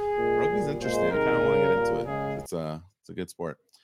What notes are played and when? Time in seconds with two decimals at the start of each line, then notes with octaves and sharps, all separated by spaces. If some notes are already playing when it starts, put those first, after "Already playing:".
Already playing: G#4
0.17 A#2 G#3
0.49 A#2 G3
0.80 A#2 G#3 C5
1.11 C3 D#3 G#3 A#4
1.42 C#3 G3
1.74 A#2 G3
2.05 C#3 G#3 G#4